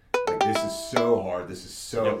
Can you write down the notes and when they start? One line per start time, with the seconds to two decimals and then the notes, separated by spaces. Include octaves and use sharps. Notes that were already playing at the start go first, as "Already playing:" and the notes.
0.14 B4
0.27 A4
0.41 G4
0.55 E4
0.96 E4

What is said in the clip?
like this is so hard this is so Yep.